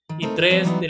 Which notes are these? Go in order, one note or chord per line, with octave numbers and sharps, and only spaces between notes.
D#3
A3 C4 D#4 A#4
A#4 D#5 E5
D#2 F3 G3 B3 C4
E3 F#3 G3 B3 D#4 E4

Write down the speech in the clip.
Y tres de